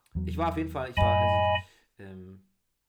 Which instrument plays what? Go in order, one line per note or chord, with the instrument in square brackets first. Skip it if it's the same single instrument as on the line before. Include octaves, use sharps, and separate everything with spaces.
[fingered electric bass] E2 F#3
[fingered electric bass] F#2 A2 [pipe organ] D#5 G#5 B5